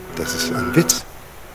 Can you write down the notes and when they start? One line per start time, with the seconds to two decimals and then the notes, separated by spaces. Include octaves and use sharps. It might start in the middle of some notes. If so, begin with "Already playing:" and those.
Already playing: F#3
0.09 E2
0.25 B3 F#6
0.42 B2
0.55 E6
0.59 F#3 F6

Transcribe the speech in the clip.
das ist ein Witz.